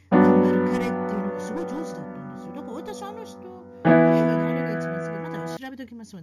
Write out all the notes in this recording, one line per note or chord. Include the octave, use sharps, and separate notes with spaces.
G2 F#3 B3 D4 F#4
E3 B3 E4